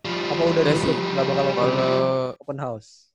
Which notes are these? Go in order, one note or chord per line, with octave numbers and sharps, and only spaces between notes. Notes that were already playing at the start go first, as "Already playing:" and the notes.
F3 G3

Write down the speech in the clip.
Apa udah Nggak nutup? sih. Nggak bakal open, kalau open house?